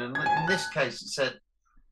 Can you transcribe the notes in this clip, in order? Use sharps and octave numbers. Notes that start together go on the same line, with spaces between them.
G#6
G#5
A5
F#6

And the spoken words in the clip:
and in this case, it said